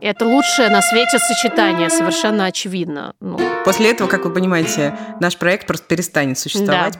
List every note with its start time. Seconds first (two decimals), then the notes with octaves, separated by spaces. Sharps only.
0.20 F5
1.52 E4
3.38 F4 F#4 A4 A#4
3.67 A#4 A#5 C#6
4.01 C4 G4
4.62 G#3 A3 B4 F5